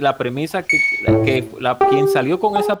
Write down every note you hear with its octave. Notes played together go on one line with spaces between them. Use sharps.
C#7
A2
G4
G#4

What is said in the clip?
la premisa que, que la- quien salió con esa